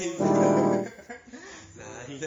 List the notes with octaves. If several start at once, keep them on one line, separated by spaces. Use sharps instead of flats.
A#2 D#3 G3 G#3 D4 E4